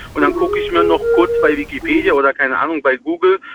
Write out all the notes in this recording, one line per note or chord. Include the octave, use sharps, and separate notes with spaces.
F#4
E4
F#4
G#4
G#4
A#4
A#4
E4
D#4
E4